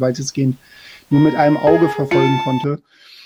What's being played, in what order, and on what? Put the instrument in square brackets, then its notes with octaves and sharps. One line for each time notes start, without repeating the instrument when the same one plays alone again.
[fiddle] A#4
[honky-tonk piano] G#4
[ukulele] F4 [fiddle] A5 [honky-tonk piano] C#7